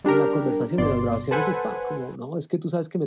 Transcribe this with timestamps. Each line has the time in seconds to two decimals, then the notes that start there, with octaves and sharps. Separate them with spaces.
0.04 G3 D4 G4 A#4
0.78 G1 B2 D5 C6
1.31 A4 B4 C5 F#5 G#5